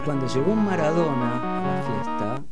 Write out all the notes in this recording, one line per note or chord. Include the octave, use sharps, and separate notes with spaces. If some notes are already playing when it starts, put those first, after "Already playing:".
Already playing: C#4
E3
A2
G#3
C#4
A#3
D#4
F#3
C#3
A#3
D#4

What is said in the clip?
cuando llegó Maradona a la fiesta,